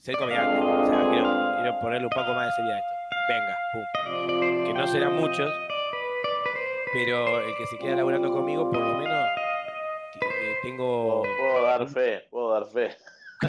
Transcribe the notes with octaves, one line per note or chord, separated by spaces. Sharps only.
D5
D#5
G2 D3 G#3 C4 F4 F5
D#5
G#4
F5
D#5
F5
F5
D#5
C3 F3 C4 F4 D5
D5
C5
D5
G5
D#5
D#5
D#5
D5
B4
D5
B4
C5
B4
C5
D5
G3 C4 F4
D#5
F5
D#5
D#5
B4
C5
B4
D5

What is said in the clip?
ser comediante. O sea, quiero, quiero ponerle un poco más de seriedad a esto. Venga, pum. Que no serán muchos, pero el que se queda laburando conmigo, por lo menos eh, tengo. Puedo, dar fe, puedo dar fe.